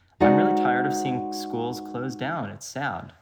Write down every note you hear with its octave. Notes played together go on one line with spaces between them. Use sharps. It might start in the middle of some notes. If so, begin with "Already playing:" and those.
G#3 D#4 F#4 C5 D5 F#5